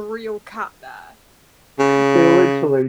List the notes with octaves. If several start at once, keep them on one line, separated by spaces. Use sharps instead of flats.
C#3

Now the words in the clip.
real cat there. They literally